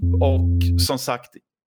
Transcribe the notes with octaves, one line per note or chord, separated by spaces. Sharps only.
F2